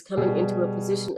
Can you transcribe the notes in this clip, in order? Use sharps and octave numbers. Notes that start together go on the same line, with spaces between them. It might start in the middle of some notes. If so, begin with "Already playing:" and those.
B2 G3 G#4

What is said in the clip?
coming into a position